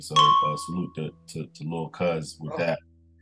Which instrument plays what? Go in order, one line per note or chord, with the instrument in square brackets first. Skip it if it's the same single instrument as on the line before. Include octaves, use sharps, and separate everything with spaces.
[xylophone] C6 C#6